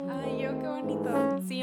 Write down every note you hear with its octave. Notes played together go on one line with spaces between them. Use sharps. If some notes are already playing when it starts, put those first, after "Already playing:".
Already playing: C#4
D#2 D#3 A3 C4
C4
G#2 E3 A3
C#4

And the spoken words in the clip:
Ay, yo qué bonito. Sí.